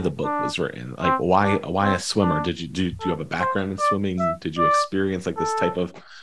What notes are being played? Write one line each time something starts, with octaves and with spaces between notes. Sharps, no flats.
D4
C4
D4
C4
D4
A4
C5
D5
E5
D5
A4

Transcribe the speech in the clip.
the book was written like why why a swimmer did you do, do you have a background in swimming did you experience like this type of